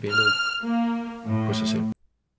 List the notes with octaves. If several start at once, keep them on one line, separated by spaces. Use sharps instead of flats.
F6
A#3
A2